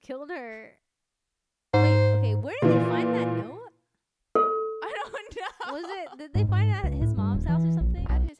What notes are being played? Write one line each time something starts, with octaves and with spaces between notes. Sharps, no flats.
G#2 C5
A#2 E3
A4
G#2
G#2
C#2
A2
G2
D#1
E3
A#1
D#1
B1